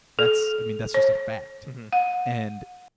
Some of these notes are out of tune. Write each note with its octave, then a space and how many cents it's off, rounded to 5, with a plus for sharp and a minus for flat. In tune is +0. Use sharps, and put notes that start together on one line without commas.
A4 -30
C#5 -45
F#5 -35